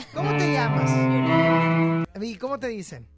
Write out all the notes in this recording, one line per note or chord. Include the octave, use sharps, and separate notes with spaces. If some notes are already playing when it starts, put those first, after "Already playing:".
D3
C3
E3